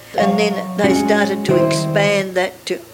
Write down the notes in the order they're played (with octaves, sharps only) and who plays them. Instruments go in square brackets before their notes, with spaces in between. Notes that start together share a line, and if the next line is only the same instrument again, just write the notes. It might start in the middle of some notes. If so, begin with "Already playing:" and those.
[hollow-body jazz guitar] F#3 C#5 F5
G#3 C#4 F#4 G#4
D#3 G3 E4 C5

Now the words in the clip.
And then they started to expand that to,